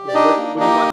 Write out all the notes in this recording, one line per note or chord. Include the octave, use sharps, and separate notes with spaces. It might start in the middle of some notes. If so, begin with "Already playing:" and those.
Already playing: G4
D5
D4 D#4 D#5
A#3
D#4 G4 D#5